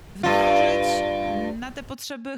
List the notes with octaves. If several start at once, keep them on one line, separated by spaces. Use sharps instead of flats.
G2 F4